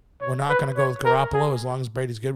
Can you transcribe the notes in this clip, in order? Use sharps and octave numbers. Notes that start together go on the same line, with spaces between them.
C#5
B4
C#5
A#4
G#4